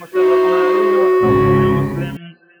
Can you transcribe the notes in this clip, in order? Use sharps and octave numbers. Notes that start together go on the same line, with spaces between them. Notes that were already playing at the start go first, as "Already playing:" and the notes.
D#4 E4 F#4 C5
G#1 C#2 C#3